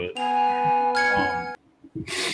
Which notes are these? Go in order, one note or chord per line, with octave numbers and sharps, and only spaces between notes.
B3 G#5 F7
F6 G#6 C#7